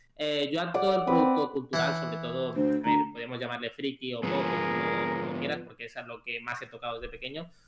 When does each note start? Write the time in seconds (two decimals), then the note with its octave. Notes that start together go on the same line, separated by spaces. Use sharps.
0.74 D5 F#5
1.07 C4 B4
1.73 E3 F#5
2.56 D2 C5
2.85 D2 A#5
4.23 G#2 D3 F3 B3 G#4 A#4